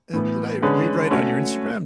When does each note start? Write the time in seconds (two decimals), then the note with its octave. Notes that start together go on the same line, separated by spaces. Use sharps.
0.13 A2 E3 B3
0.62 D3 G#3 C#4 G#4 B4
1.11 A3 C#4 F#4 C#5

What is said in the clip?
And did I read right on your Instagram?